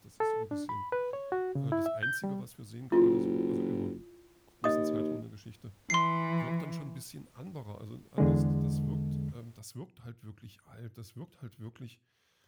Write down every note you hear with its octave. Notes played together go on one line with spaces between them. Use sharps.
A4
D4
B5
B4
C#5
F#4
C#3
E4
E5
G6
G3
F#1 E4 F4
D#2 D#5 D#6
E3 C6 C7
E2 D3 G#3